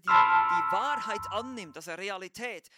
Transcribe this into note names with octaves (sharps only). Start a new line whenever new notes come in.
A5 B5 C6 E6 F6